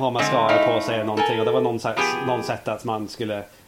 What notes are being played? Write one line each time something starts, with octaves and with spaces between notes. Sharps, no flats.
D3 G#3 C4
G#3 A3 D#4 E4 F5
A4 A#4 G#5
F3 B3 G4 G#4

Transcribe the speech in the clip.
har mascara på sig eller någonting och det var någon, någon sätt att man skulle